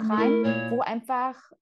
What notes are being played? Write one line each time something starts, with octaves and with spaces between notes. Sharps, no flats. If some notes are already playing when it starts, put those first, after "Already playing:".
Already playing: A3
A4
E4 A#4
A#2 C#5